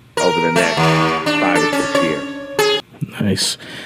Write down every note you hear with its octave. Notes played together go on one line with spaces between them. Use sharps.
A#4
A3
D#2
D4
A4
C#4
C#5
G#4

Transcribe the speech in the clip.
over the next five or six years. Nice.